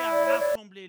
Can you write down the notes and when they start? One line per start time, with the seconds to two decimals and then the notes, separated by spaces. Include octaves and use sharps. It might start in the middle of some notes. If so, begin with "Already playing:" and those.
Already playing: E4
0.12 D5
0.26 C#5
0.39 D5